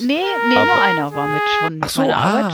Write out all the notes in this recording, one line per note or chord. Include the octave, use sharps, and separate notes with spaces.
A#4
G#4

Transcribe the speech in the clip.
Nee, nee, aber, nur einer war mit von mit so, meiner ah, Arbeit.